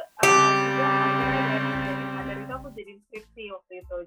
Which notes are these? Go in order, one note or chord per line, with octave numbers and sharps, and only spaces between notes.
C#3 G3 C4 G4